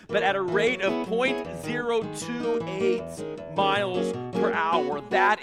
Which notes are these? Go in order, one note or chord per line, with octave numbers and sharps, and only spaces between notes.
E3 A#3
C#3
E3 A#3
F#3
B3 E4 G#4 C#5
F#3
B3 E4 G#4 C#5
E2
D#3 G#3
E2
D#3 G#3
E3
A#3 D#4
E3
A#3 D#4
E2
D#3 G#3 C#4
E2
D#3 G#3 C#4
B2
F#3 A#3 C#4 G#4
B2
F#3 A#3 C#4 G#4
G#3
B3 F#4 C#5
G#3
B3 F#4 C#5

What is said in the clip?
but at a rate of 0.028 miles per hour. That